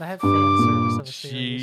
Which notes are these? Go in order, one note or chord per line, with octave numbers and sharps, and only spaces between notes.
G2 D6
A#2